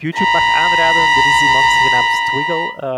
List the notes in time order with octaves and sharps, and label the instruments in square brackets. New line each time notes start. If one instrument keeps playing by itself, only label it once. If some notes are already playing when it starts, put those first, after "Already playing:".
[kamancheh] A#5 B5